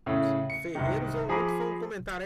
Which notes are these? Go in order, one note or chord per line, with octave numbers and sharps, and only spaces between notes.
A2 C#3
C#7
C2 G#2 D#3
F3 G#4 A#5 B5 D6